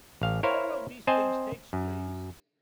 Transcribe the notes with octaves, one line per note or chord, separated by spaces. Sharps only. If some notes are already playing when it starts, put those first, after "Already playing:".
A1 F5
E4 A#4 C5 C#5 F5
C4 C5 D#5 G#5 A5
F#2